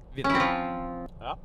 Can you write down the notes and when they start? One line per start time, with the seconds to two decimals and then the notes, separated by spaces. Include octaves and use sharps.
0.24 C#4
0.30 E4
0.35 C4
0.40 F3